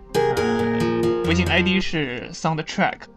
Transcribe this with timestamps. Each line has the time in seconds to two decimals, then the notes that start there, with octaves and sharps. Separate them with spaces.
0.14 C3 G#4 A#4
0.37 A#2 G#4 A#4
0.59 A#2
0.80 F3
1.03 F3
1.24 F2
1.46 F3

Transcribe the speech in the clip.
呃，微信 ID 是 Soundtrack，